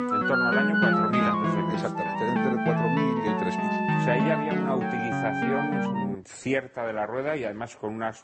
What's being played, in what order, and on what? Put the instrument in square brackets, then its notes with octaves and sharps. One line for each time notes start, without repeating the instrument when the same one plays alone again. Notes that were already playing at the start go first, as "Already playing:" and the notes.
Already playing: [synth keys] B3
[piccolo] E6
[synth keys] F#3 [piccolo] F#6
[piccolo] F6
[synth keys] G#3 [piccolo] F#6
[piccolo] F#6
[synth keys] F3
[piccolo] E6
[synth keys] G#3 [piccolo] D#6
[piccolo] C#6
[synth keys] E3
[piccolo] B5
[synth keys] G3
[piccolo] A5
[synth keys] E3
[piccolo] A#5
[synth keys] A3 [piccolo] G5
[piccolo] G5
[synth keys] E3
[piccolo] A5
[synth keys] A3 [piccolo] B5
[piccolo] A#5
[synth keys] F#3
[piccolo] A5
[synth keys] G#3
D#3
A3
F#3
[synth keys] F#3 [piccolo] G5
[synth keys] C#3
A#3
G3
[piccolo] B5
A#5